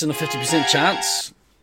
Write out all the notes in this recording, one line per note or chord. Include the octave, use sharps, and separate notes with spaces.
F4 G#4
G4 F5 F#5 A5 A#5 G#6